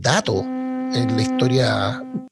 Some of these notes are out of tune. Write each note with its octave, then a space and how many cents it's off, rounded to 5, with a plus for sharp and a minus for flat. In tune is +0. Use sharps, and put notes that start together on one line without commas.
C4 -30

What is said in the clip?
dato en la historia